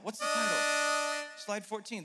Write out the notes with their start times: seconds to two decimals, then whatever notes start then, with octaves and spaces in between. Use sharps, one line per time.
0.22 D4 D#5